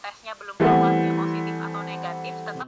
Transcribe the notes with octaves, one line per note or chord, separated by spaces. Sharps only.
E3 G3 A3 B3 C4 E4